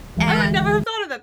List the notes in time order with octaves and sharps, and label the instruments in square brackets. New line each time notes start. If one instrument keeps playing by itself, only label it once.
[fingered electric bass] D2 E3 G#3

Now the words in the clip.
And I would never have thought of that.